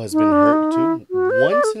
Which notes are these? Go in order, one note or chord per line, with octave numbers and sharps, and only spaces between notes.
D#4
D4
D#4
E4
F#4
C5
D5
A4